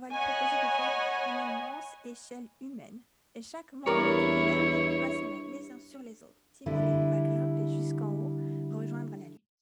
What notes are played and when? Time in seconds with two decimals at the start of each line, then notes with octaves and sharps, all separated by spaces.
0.13 C#5 D#5 F#5 G#5 B5
3.86 E2 G2 E4 A#4 C#5 D5
6.66 D3 G3 E4